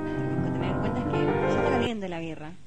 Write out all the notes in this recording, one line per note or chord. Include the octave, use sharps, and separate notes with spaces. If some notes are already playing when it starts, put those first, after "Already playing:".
Already playing: G1 D#4 G4
C3
F2
G1
G1
D3
F4 A4
G2 G4 A#4
A4 C5
G1
G4 A#4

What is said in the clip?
tenemos que tener en cuenta es que ya está caliente la birra.